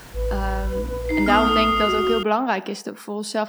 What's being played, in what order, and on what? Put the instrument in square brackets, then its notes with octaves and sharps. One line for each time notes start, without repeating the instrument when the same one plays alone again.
[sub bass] A1 [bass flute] B4
[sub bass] A#1
[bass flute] D#4 [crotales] C7
[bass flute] B3 [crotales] D#6 F6
[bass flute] A3
F#4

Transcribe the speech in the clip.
Um, en daarom denk ik dat het ook heel belangrijk is dat we voor onszelf